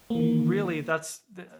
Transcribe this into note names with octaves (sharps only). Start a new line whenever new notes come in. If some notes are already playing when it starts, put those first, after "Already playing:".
D#3 E3 A#3